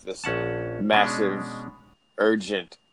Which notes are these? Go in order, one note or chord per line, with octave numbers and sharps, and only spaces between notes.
A#1 C#4 F#5 A5
B2 G#3 C#4 D4